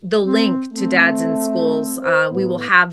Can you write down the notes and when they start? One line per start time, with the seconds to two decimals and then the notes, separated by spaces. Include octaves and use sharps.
0.23 C4
0.73 A3 C4
2.00 C5
2.31 A2 B3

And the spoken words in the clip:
the link to dads in schools uh, we will have